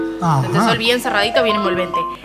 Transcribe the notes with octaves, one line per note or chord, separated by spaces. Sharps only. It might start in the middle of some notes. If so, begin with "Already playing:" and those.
Already playing: E4 A4 C5
F4 A4 C5 A5
A#5
E4 A4 C5 G5
F5
E5
D6
C6
E6
F4 C5 D6
D6
C6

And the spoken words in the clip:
Ajá. Lente de sol bien cerradito, bien envolvente.